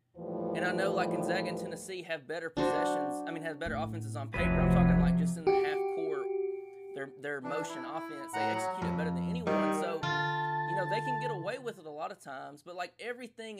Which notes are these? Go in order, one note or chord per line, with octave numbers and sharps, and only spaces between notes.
D#2 A2 E3 F3 G3 B4
F#3 D4 F#4 C5
A2
F1 D2 C3 F3 F#3 B4
F#4 G4
E3 D4
E4
E4
A2 F#5 A#5
F#3
F2
D#3 G3
D3 F4 A5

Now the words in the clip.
and I know like Gonzaga and Tennessee have better possessions. I mean have better offenses on paper. I'm talking like just in the half court their their motion offense. They execute it better than anyone. So, you know, they can get away with it a lot of times, but like everything